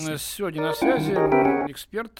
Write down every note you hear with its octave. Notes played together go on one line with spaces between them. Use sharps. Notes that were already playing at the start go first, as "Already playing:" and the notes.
A#4 D5
C#4 E4 F4 F#5 G5
D#3
G4 G#4 A#4 C#5 D#5
C4 G4 A#4 B4 E5 G5
C#4 G#4 C#5 F#5